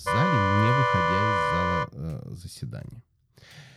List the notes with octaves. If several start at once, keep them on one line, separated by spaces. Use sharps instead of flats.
B4 D5 C6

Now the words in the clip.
зале, не выходя из зала э, заседания.